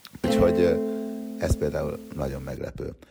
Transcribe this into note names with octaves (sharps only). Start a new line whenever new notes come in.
A3 C4